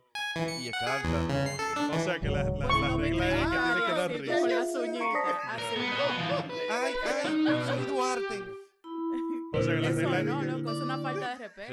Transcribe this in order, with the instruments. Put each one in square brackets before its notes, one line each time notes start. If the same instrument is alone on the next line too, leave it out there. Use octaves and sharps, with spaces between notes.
[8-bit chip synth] G#5
E3
C#7
F#5
G#4
E2
C#3
C7
A4
D4
E3
[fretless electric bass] D1 G#1 C#2 [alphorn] F#3
[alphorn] E4 [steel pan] C#6
[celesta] F4 G#4 E5 F5
F5 A#5 C#6 C#7
C5 D5 A5 D#6 A#6 B6
[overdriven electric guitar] A#4
B3
B3 D#5
E3 F3
[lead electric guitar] B4
D#4
B2
G4
[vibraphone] E4 B5
[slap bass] A#2 D3 [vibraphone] D4 E4 [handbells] A#4 C5
[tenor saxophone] D5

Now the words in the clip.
y, y escarcha, no, así, ¿no? O sea, que la, la, pues la no regla es que tiene que dar risa. Con las uñitas, así no. ¡Ay, ay! ¡Soy Duarte! O sea, que la Eso regla no, es... loco, es una falta de respeto.